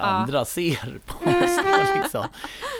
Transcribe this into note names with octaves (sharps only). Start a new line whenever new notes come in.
F4
G4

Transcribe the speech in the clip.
andra ser på oss. Liksom.